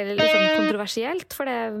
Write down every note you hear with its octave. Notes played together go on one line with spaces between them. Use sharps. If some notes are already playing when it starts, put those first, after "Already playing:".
D#4